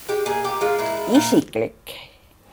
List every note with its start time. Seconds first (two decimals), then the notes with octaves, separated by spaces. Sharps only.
0.09 G#3 G4
0.26 A#2 G#4
0.44 A#2 G4
0.61 G#3 F4
0.78 A#2 E4
0.97 A#2
1.15 A#2